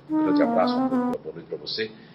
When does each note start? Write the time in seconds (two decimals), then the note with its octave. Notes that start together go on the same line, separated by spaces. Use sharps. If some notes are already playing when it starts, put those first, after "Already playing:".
0.09 D#4
0.26 D4
0.43 A#3
0.60 B3
0.77 C4
0.90 C4
0.95 B3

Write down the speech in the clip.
grande abraço, uma boa noite para você.